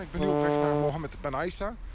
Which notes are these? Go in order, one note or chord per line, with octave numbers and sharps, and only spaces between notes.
D3